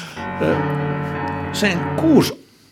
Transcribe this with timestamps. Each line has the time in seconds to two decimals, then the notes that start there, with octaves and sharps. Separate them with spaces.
0.16 F#1
0.48 F#2 D3
0.79 F#1
1.12 F#2 D3
1.44 F#1
1.75 F#2 D3